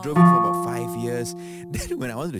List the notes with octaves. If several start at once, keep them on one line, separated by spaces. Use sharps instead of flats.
F3 C#6